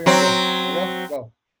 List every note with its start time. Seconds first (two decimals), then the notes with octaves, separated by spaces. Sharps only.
0.06 F#3 C4